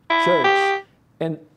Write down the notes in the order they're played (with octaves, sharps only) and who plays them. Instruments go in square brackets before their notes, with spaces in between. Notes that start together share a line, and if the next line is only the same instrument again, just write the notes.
[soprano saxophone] E4
G4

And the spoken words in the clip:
church. And